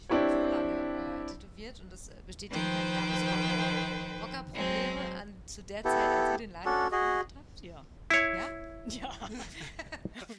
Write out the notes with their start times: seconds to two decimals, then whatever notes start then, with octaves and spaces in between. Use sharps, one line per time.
0.09 C4 D4 E4 G4 C#5
2.50 D#3 F3 B4 C5 G5
4.54 F#3 G#3 C4
5.85 B3 E4 G4 A4
6.65 C#4 D4 F#4 A4
6.92 F#4 G#4 D#5
8.10 E4 C#5